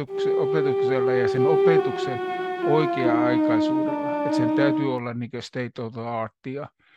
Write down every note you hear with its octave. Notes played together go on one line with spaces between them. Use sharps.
G4
G4
F#4
F4
D#4
D4
D#4